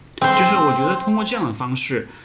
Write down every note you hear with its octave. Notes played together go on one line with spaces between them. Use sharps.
C4 C5